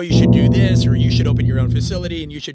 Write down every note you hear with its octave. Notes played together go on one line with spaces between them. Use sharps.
B1 E2 A#2